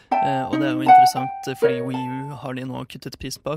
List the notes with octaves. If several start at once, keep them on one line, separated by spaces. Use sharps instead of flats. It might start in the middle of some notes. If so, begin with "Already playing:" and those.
E5 G5 A5
D#4
F#5 A5
G5
A#4 C#5 D#5
A5